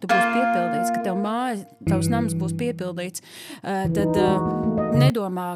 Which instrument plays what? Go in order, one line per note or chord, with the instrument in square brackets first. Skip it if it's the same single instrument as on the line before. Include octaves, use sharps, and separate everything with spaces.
[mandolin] A#3 F4
[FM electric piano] G2 E3
[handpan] E3
D#4
F#4
G#3
A#3
A3
D#5
C#3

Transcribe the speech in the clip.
tu būsi piepildīts, ka tev māja, tavs nams būs piepildīts, tad nedomā,